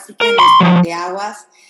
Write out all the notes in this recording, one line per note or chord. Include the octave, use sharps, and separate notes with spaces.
A#4
B5 C6
F3 F#3